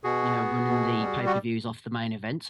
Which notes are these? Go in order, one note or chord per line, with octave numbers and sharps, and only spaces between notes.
B2 F#4 G#4
B3
B2
G3
F#4